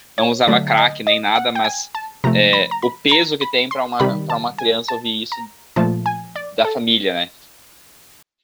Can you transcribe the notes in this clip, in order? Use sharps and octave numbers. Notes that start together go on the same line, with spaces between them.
C#5
D3 F#3 A3 D5
D#5
D#5
F#5
G5
G#5
A5
C3 F3 A3 A#5
B5
A#5
B5
A#5
B5
C6
C3 D#3 G3 B5
A5
G#5
A5
A#5
A#2 F3 A3 A5
G#5
D5
A4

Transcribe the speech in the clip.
não usava crack nem nada, mas é, o peso que tem para uma, uma criança ouvir isso da família, né?